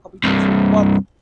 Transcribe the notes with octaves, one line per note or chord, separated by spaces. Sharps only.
C2 G2